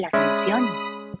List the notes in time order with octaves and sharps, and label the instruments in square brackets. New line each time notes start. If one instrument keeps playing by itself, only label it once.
[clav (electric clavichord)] G#3 C#4 D5 [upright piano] E5 [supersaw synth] B5 D#6